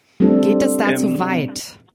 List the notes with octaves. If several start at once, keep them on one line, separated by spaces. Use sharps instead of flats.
G3 A3 C4 D4 A4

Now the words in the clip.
Geht es da zu Ähm, weit?